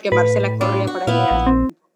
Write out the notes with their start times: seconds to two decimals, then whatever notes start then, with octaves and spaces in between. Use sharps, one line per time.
0.12 A2 B4
0.61 G3 D4 F4
0.87 F#4
1.07 A#2 B3 E4 F5
1.31 A#1
1.47 C4